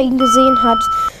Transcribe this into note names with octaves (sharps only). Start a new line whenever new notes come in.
E6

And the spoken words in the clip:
ihn gesehen hat.